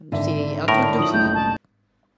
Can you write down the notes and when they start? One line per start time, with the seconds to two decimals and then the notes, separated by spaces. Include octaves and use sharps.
0.12 G#1 D3 D5 E5
0.68 A2 D3 D4 A#4
0.98 D#3 F3 D#6 F#7
1.13 F#1 C2 A3 G6
1.35 A5